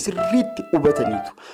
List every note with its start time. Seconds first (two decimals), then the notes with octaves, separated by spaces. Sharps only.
0.17 E5
0.86 D5
0.96 E5
1.04 F5
1.13 G5